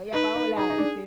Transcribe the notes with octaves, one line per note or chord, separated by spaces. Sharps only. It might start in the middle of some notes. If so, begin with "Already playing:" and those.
D#4 B4
D#4
D#4 G#4
D#4
D4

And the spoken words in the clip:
bella Paola desde